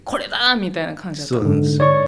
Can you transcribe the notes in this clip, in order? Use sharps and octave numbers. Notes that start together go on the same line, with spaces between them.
G#2 D3
C#5 D5 C#6